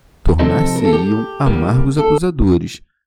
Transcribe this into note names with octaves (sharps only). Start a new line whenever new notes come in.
C3 F3 C4 D#4 A4
A#4
A4
G4
D3 G3 A#3
A4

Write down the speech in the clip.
tornar-se-iam amargos acusadores,